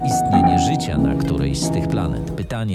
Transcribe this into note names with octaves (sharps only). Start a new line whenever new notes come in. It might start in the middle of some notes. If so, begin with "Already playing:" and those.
Already playing: F#2 E3 B3 F#5
F#5
F#2 E3 B3 G5
G5
F#5
C#2 C#3 E3
C#2 C#3 E3